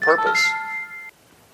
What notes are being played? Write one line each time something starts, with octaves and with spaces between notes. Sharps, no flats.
A6
E6
A5
F6
C7